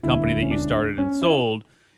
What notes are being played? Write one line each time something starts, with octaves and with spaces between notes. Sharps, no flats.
E1 D2 D3 E4
C#4
D4
C#4
E4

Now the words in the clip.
company that you started and sold